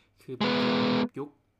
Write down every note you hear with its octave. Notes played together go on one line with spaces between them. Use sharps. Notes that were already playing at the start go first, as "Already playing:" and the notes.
G#3 B3